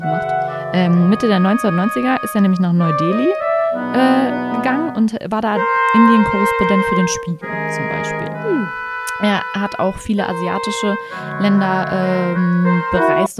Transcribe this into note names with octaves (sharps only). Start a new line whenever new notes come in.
F#2 C#3 E3 E5 F#5
D5 E5
D5
C#5 D#5
C5 D5
C#5 D#5
D5 E5
E2 B2 F#3 B3 D#4
A#4 C5
C3 D#3 G#3 C#4 G#4 A#4
A4 B4
A#4 C5
F#2 D3 F3 G#3 C4 B4 C#5
B4 C#5
B4
A#4 C5
B4 C#5
A#4 C5
E4 F#4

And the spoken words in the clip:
gemacht. Ähm, Mitte der 1990er ist er nämlich nach Neu-Delhi äh, gegangen und war da Indien-Korrespondent für den Spiegel zum Beispiel. Er hat auch viele asiatische Länder ähm, bereist